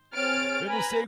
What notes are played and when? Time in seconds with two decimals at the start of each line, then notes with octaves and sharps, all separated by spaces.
0.14 C4 G#4 C#5 F6 A6 D7
0.67 B4 G#5 A#5 B5